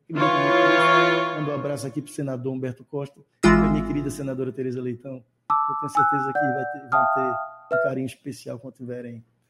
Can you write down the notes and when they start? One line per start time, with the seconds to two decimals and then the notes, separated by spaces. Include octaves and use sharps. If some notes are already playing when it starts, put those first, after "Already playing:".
0.16 E3 F4 C#5
3.43 G#1 E3 G#3 F4 E6 A#6
5.50 A5 D6 E6
5.95 G#5 E6 F#6
6.35 D5 F#5 G6
6.92 E5 F5 G5 A5 D#6 F6
7.71 B4 E5 F6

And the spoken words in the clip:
Acredito muito nisso. Mandou um abraço aqui para o senador Humberto Costa e para minha querida senadora Tereza Leitão, que eu tenho certeza que ter, vão ter um carinho especial quando tiverem